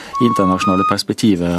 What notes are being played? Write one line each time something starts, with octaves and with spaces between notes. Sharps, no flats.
C#6
D#6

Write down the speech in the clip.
internasjonale perspektivet.